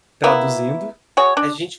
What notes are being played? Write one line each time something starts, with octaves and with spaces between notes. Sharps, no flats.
A#3 B3 E4
F#4 G#4 C#5
D4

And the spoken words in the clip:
Traduzindo. a gente